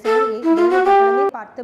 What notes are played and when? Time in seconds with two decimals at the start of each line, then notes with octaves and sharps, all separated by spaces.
0.05 A4
0.43 E4
0.56 F4
0.70 F#4
0.85 G4